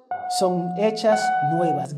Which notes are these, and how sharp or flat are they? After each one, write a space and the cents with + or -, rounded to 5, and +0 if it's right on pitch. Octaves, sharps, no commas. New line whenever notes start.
F#5 -30
F#5 +15